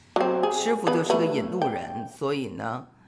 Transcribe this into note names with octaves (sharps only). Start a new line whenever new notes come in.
F#3 C4
G#4
B3 B4
A3 B4
G5